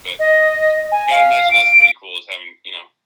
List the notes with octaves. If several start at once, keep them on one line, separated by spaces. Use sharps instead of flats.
D#5
G#5
F5
D7